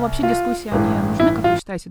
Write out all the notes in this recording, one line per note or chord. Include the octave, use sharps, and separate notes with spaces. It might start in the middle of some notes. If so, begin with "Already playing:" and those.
Already playing: C2
F4
A1 G2 E3
E4
F4